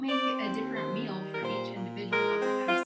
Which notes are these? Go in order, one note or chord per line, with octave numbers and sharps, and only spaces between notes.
C4 D5
D#2
D#3 C5
G3
A#4
A#2 C5
A#2
G#3 A#4
C4
F4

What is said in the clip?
make a different meal for each individual in the house.